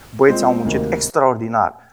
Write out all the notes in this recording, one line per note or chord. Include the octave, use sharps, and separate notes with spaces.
A#2 G#3 C4 C5
D2 C3 D#3 A#3